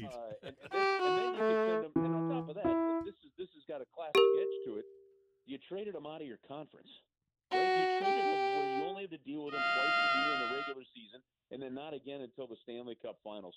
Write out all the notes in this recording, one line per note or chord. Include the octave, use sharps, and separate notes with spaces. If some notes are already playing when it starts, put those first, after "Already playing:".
G4
F#4
A3
E3
E4
G4 A#4
F#4
G4
D#5 F5